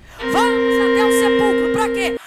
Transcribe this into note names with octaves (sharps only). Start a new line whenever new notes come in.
C4 A#4